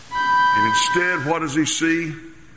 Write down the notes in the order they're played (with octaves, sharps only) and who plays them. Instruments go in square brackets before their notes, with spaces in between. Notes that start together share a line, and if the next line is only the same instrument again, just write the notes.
[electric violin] B5 G6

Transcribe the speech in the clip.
And instead, what does he see?